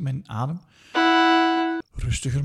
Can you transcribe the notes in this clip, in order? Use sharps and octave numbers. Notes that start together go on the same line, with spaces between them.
E4 F#5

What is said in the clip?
mijn adem rustiger